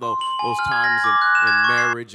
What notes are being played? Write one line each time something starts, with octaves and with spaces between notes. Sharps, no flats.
C6
F#7
G#5
F6
G#6
A#6
D6
F#6
E7
G#6
C#6
C7